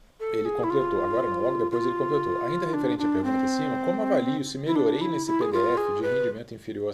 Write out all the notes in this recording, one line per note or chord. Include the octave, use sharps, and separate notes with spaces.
A4
G#4
E4
F4
F4
D4
D4
C4
E4
D4
E4
E4
G#4
F4
G#4
B4